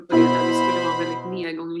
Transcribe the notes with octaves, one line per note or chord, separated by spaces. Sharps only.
B2 E4 C5 B5